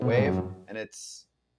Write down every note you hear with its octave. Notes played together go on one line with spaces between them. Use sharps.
B2
A#2
G#2
F#2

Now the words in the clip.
wave? And it's